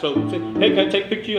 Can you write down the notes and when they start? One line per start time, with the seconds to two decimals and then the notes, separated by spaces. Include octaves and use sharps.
0.15 A2 D4
0.55 F#3 D#4
0.67 D4
0.78 D#4